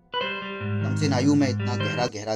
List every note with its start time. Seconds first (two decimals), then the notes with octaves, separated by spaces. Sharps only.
0.14 B4
0.21 G3 C5
0.42 G3
0.61 G#2
0.81 D#3
1.01 G#2
1.20 G#2
1.40 G#2
1.60 G3
1.80 D#3 C5